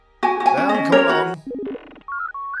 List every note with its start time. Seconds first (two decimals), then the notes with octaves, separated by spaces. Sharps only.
0.23 F#4 G#5
0.40 F#4
0.46 G#5
0.57 C#4
0.69 D#5
0.75 C#4
0.92 A#4 C#5
1.09 F#4